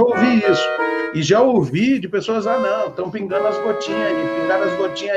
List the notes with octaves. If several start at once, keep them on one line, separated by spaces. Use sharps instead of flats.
F2 A2 A3 F#4 D5 F#5
F#4 A#4 B4 D#5
D#4 E4 A4 A#4
C5
G#4 C#5
E4 C#5